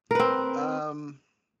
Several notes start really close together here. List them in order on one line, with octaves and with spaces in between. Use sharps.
A#4 B4 C4